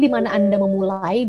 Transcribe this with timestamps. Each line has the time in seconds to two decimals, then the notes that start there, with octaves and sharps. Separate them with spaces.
0.08 D5
0.18 G4
0.28 D5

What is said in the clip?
di mana Anda memulai,